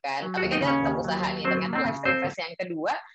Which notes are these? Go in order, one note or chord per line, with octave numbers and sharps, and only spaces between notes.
F#3
F#4 F#5
D#2
D#4 D#5
C#3
C#4 C#5
D#2
F#3
D#2
F#3 C4 C5
A#3
C4 C5
C#3
F2 C4 C5